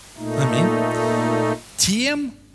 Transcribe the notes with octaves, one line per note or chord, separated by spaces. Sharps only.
A#2 A3 D#4